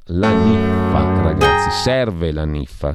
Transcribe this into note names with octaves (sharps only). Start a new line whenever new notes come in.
F#2 A3
G#4 G5 A#5